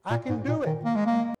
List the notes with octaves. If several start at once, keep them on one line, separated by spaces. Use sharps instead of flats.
A#2
G#2
A#2
D#3
A#3
G#3
A#3